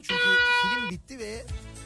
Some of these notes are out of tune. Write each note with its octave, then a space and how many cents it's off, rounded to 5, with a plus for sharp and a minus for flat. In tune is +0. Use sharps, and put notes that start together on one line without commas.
B4 -25